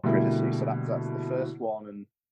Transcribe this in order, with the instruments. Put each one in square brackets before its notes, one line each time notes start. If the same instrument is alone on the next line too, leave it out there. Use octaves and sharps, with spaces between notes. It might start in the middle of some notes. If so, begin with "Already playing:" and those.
[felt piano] B2 D3 G3 A3 A#3 E4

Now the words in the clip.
privacy. So that's that's the first one, and